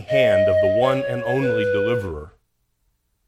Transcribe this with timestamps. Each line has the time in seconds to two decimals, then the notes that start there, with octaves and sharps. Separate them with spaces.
0.08 D#5
0.82 C#5
1.42 B4